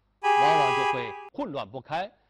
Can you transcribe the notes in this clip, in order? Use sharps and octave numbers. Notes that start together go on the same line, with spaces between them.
G4 G#4 G#5 B5